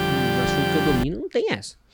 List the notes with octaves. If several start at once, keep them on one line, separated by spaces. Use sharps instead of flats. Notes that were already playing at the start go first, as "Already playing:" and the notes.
Already playing: F2 D3 G3 G4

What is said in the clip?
Um assunto que eu domino, não tem essa.